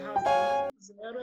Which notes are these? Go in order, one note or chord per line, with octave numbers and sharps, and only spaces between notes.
G5
C#5 F5 G#5